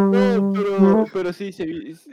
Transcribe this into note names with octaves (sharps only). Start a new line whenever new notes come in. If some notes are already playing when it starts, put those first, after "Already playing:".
Already playing: G3
G3
A3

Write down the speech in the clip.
No, pero, pero sí, se, vi-